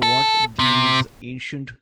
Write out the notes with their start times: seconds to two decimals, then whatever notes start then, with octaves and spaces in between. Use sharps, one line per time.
0.03 A4
0.59 C3